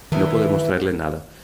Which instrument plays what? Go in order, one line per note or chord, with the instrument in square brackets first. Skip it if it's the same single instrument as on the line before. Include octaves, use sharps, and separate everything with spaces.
[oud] E2 E3 [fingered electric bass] D#3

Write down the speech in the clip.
No podemos traerle nada,